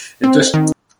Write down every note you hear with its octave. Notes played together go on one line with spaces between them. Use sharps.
C4
D#3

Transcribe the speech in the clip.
Entonces,